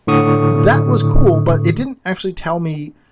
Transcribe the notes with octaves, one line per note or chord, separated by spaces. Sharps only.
A2 D3 C#6 D#6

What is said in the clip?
that was cool, but it didn't actually tell me